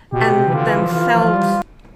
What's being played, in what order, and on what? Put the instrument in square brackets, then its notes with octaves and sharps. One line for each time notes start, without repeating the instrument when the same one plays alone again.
[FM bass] B2 [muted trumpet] G4
[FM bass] C3
E3
[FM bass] D3 [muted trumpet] F4
[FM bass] E3
F3
[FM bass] E3 [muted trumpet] F4
[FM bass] F3
G3